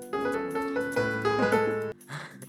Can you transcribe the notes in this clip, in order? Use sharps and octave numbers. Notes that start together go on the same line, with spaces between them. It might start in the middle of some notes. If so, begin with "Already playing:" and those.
Already playing: B3
C#4 G#4
B4
A4
C#4 A4
B4
A2 B4
G#4
G#3 B4
A4